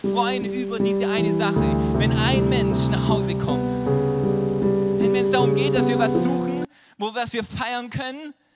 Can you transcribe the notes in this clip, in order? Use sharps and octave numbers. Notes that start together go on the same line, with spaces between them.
G3
G3
G3
E3
D2
C3
G3
C3
G3
B3
C#3
G3
G3
G3
C#3
B3
F3